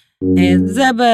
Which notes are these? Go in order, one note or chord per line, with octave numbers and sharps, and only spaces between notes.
F#2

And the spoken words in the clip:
אה, זה